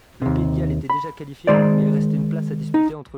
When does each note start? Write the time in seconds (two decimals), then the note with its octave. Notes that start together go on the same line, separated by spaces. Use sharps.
0.22 D#2 C3
0.90 B5
1.47 D#3 G#3 C5 D5
2.74 D#4